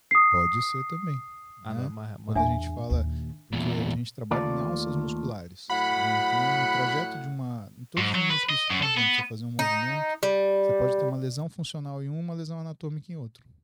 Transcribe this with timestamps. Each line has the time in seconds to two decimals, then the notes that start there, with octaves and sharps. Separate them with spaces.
0.11 D#6 C7
2.35 E2 D4 E5 G#5
2.90 D#2 A#2
3.53 E2 A#2 B3
4.31 D#2 A3 F4 D5
5.70 A2 F#3 F#5 B5
7.97 G#2
8.15 F#3
8.30 B4
8.50 D#5
8.70 F#2
8.83 A4
8.97 B3
9.59 D#4
10.23 G3